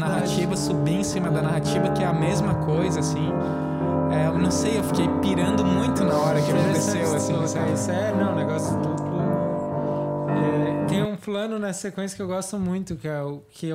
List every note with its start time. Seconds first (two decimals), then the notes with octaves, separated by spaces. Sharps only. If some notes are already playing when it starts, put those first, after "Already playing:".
0.03 D2 D3 G#3
0.56 D2 D3 G#3
1.11 D2 D3 G#3
1.64 D2 D3 G#3
2.18 F2 D#3 G3 C4 F4
2.72 F2 D#3 G3 C4 F4
3.26 F2 D#3 G3 C4 F4
3.79 F2 D#3 G3 C4 F4
4.33 G1 F2 D3 G3 C4
4.88 G1 F2 D3 G3 C4
5.41 G1 F2 D3 G3 C4
5.95 G1 F2 D3 G3 C4
6.48 G#2 G3 C4 D#4 G4
7.02 G#2 G3 C4 D#4 G4
7.56 G#2 G3 C4 D#4 G4
8.11 G#2 G3 C4 D#4 G4
8.64 G1 G2 D3 G3
9.17 G1 G2 D3 G3
9.71 G1 G2 D3 G3
10.25 G1 G2 D3 G3
10.79 C3 D#3 G#3 C4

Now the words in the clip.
narrativa subir em cima da É. narrativa, que é a mesma coisa, assim. É, eu não sei, eu fiquei pirando muito na hora que aconteceu, assim, sabe? Isso é, não, o negócio do duplo. é, tem um plano nessa sequência que eu gosto muito, que é, o, que é